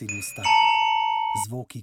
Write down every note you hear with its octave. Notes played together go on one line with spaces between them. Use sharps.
D#7
A5 A#5 C#7 F#7